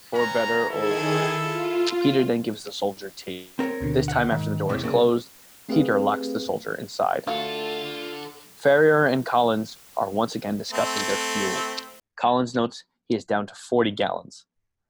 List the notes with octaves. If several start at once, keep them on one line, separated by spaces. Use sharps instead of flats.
B3 C#4 A#5
D#3 E4 G#4 A4 G#6
F4
C4 A#4 C#5
D2 B2 D3
F#5
G#2 D#3
E2 A2 C3
C2 G#2 C#3 A#3
A3 C4 G4 G#4 B4 F5
A3 D4 F4 F#4 A4 F5
A3 C4